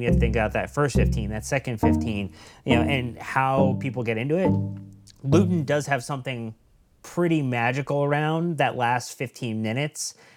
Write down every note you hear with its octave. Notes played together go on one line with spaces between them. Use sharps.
C2 C3 F3
C2 C3 F3
F2 D#3 A#3 D#4
F2 D#3 A#3 D#4
G#2 D#3 G3 D4
G#2 D#3 G3 D4
G#2 F3 G#3